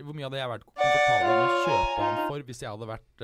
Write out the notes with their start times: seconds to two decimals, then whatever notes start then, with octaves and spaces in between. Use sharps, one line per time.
0.78 D5 F#5
1.23 F4 C#5
1.66 G#5 A#5
1.98 D#4 F4